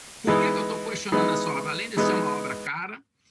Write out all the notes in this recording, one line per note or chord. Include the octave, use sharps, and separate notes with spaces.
E3 G#3 B3 D#4
E3 G#3 B3 D#4
E3 G#3 B3 D#4